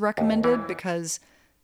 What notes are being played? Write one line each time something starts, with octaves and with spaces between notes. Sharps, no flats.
D#2
E3